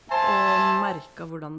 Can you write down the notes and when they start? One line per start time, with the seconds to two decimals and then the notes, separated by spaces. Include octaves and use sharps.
0.12 C5 E5 G#5 A5